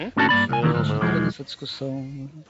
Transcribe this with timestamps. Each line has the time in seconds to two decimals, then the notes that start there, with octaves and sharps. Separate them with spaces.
0.17 A2 C#4 D4 F#4 A4 A5
0.29 G2 A#3 D5 B5
0.49 C2 G#5
0.62 D#2 A#2 D#3 E3
0.74 D2 G#2
1.01 B1 E2 E3 F3 G#3